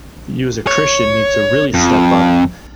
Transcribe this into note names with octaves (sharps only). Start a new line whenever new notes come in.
C#5
F2